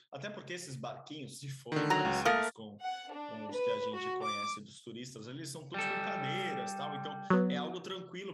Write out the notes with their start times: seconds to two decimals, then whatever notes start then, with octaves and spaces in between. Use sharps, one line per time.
1.72 D3 D#3
1.90 F#3 A#5
2.05 C#2
2.25 A3 A#3 A#4 D#6 A6
2.82 F#5
3.12 D4
3.53 B4
3.95 F#4
4.24 D6
5.74 G3 A4
7.30 F#3 B3